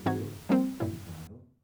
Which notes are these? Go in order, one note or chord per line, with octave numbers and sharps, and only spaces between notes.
G#2 E3 C4 D#4 F#4 G#6
F3 G3 A#3 C4
G2 A#2 F#3 E4